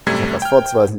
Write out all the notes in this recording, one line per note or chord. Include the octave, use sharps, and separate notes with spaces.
F#2 C3 G3 A3 G#6
G5 F6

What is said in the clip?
ich habe was vorzuweisen,